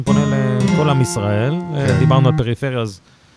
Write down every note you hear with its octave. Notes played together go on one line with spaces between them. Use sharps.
G#3
G3
F3
D#3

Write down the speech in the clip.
פונה לכל עם ישראל. כן. דיברנו על פריפריה, אז